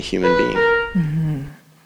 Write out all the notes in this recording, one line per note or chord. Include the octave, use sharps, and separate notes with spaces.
B4
A#4